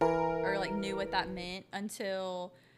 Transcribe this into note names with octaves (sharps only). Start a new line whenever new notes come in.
E3 A#4